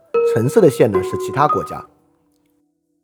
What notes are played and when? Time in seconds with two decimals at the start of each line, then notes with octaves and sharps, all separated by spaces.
0.14 A#4
0.95 F#4
1.49 D#6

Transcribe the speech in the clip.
橙色的线呢是其他国家。